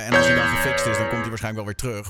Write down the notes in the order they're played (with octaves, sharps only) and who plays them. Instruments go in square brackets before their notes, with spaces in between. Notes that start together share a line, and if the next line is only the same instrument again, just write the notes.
[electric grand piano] E2 C#5 G6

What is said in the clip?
En als hij dan gefixt is, dan komt hij waarschijnlijk wel weer terug.